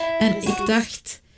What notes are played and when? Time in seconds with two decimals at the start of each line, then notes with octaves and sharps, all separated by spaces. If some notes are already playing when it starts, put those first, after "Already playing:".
Already playing: E4
0.46 F#4